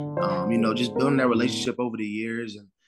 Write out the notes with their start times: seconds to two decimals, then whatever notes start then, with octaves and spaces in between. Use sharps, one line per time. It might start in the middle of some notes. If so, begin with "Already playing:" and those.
Already playing: D3
0.17 F3 C5
0.56 G#3
0.96 B3 A#4
1.34 A2